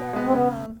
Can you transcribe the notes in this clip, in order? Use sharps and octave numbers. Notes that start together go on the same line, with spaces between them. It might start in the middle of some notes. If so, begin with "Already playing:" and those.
Already playing: B2
G#3 B3
C4
C#3 B3